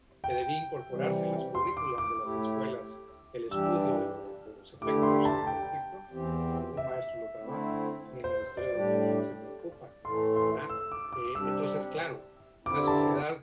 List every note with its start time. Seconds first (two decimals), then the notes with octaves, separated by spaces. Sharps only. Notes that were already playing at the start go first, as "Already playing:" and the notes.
0.24 G5
0.89 C3 E3 G3
1.55 C6
1.77 D6
1.98 D6
2.20 A2 A3 E4 G4
3.50 G2 E3 G3 D4 G4 E6
4.81 G2 D3 A3 E4 G4 D6
5.03 C6
5.25 A5
5.47 G5
6.12 E2 E3 C4 G4
6.77 E5
7.43 D3 A3 C4 E4
8.24 C5
8.57 D5
8.73 A2 G3 D4 G4
10.04 A2 E3 A3 C6
10.36 C6
10.69 E6
10.92 D6
11.13 D6
11.35 C3 G3 D4 G4 E6
12.65 G2 D3 C4 E4 D6
12.87 A5